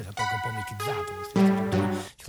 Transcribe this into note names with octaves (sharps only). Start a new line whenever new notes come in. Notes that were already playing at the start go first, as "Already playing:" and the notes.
F#5 B5
G#4
A2 G3
G2 F#3